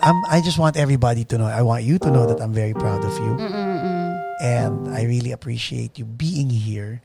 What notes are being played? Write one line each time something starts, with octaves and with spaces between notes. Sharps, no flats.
A#5
D#2
D#3 F#3 B3 G4 A#4
F5
G2 D3 B3 G4